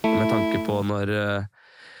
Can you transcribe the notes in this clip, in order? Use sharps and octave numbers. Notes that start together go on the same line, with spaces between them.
A3 E4